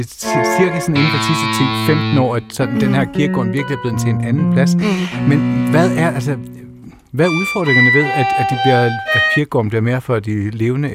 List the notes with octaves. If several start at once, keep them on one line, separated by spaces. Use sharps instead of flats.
A3 F4 C#5
A2
C#4
F#3
B4
A#2
F3
B2 F#3
D6
B5
G4
G5
D#5